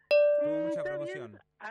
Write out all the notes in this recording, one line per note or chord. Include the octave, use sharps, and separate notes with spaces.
D5